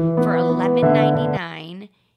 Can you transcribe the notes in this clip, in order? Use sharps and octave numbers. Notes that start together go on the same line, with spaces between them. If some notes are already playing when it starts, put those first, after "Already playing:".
Already playing: E3
B3
B3
D3 E5
D3